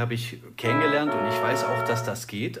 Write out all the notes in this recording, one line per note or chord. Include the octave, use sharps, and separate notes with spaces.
C#3 G#3 A3 E4
F#3 A3 A#3 F#4 A4 A#4